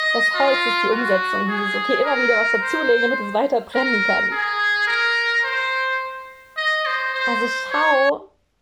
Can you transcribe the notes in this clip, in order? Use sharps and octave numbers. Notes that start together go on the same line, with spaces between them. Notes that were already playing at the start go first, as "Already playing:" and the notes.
Already playing: D#5
F4
F#4
G#4
A#4
C5
A#4
G#4
A#4
C5
D#5
C5
C5
C#5